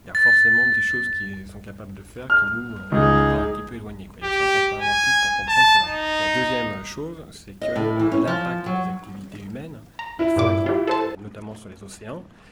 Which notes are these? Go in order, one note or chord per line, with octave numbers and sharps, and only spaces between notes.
A6
F6
C#2 D#4 G#4
G4
G#5
A5
D#4
D#5
A2
E3
C#4
F3
F#3
A#5
E4
G2 A#2 D6
F4 G4
A4 C5 A5